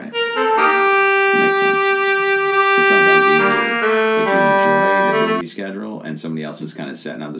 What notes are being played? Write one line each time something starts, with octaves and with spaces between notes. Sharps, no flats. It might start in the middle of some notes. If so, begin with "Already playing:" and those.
A#4
A#4
C4 A4
A#3 D#4 G4
G4
G3 A#3
A3
G3
A3
A3